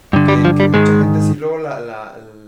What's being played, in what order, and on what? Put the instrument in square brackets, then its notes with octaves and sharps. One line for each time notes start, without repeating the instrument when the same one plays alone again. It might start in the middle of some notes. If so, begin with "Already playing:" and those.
[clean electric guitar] G2 D3
G3
F3
G3
G#2 D#3 G#3